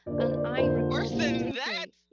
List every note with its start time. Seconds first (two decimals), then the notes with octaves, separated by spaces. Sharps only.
0.06 F2 D3 A#3 D5
0.19 C5
0.31 D5
0.57 F2 D3 A#3 C5
1.09 C2 A#2 F3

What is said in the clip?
And I recall worse than that.